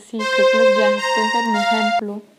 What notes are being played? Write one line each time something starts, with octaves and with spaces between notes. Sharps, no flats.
C5
A#5
F5